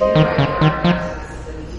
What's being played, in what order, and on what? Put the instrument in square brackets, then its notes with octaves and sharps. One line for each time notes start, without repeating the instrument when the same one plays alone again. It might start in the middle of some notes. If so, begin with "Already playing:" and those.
Already playing: [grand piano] C5 D#5
[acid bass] D#3
C#3
D#3
F3